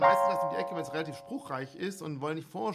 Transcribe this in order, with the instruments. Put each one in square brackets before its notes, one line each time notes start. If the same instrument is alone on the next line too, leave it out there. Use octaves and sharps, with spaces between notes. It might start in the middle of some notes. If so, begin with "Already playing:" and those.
[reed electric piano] C#5 F5 G5 A#5 C6